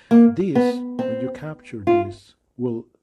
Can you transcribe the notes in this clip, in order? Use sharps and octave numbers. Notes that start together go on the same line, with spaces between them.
A#3
B3
C4
F4